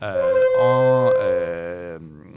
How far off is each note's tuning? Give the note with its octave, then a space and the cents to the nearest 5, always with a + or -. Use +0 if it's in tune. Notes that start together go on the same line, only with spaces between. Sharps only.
C5 -20